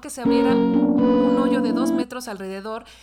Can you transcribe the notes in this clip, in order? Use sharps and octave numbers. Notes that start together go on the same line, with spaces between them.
A#3 C#4 A#4
F#3 A#3
B3 D4
A#3 C#4 B4
E4